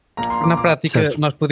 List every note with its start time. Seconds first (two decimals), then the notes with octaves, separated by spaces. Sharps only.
0.17 A#1 A#2 A#3 A#5
0.30 C6
0.44 D6
0.57 A#2 A#3 D6